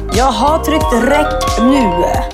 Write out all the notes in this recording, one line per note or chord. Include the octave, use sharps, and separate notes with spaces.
F5 D#6
C5 C6
A#5
F5 C6
C#6
A#4
C#6
D#5 F#5 A#5
C#6
A#4 D#6
F#6
D#5 F#5 F6
C5 D#6
F5 C#6
C5 C#6
C6
F5 A#5
C5 A#5
F5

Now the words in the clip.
Jag har tryckt räck nu.